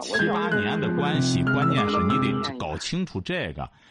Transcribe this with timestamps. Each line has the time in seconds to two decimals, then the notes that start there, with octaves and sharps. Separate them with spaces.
0.14 G#6
0.19 G#3 G6
0.52 G#3 F#6
0.83 F3
1.14 C3
1.46 G#3 F6
1.62 E6
1.78 G#3 D6
1.94 D6
2.09 C3 E6